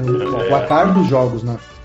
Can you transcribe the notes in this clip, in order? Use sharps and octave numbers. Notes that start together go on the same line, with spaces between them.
F#4
C#6
A#4
D#5
C#6
F#3
A5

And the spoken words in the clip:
O placar dos jogos, né?